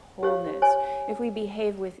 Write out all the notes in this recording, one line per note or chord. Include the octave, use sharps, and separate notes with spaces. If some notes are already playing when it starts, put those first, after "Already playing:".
G4 C#5 F5
C#5 G#5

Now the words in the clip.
wholeness. If we behave with